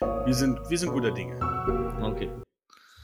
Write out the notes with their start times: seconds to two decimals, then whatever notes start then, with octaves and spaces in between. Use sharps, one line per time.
0.02 G#1 A#3 C#5 D#6
0.87 B2 D3
1.41 F2 F#5 C#6 E6
1.67 F1 A#3 F#4 G4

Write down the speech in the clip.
wir sind, wir sind guter Dinge. Okay.